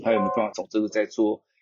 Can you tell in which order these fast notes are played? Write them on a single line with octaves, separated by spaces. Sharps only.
C#5 C5 F#5 C6